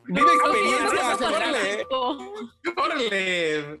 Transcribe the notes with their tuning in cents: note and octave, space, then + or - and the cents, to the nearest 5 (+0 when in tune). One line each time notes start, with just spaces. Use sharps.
B4 +25 D6 +0